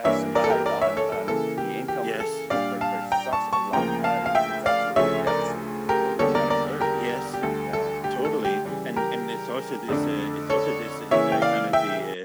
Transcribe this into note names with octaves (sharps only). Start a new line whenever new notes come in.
G2 E3 A#3 D4 C#5 E5
A#4 D5
A4
G4 A#4
A#4 D5
C#5 E5
A4 C#5
A4
C#3 E3 A#3 E4 A4
G4
G4
A4
A#2 G3 D4 D5 F5
F5 A5
G5 A#5
A5 C#6
A5 C#6
D2 C#3 F3 A#3 G5 A#5
F5 A5
F5
E5 G5
D5 F5
D2 C#3 F3 A3 C#5 E5
A#4 D5
G4 A#4
E2 D3 G3 A#3 A4 C#5
A#4 D5
A#4 D5
G4 A#4
G4
D2 D3 G3 A4
A4
G4
A4
G4
C#3 E3 G3
G4 A#4
F2 D3 A3 D4
A4 C#5
C#3 E3 A#3 E4 C#5 E5
G5
D5 F5
E5 G5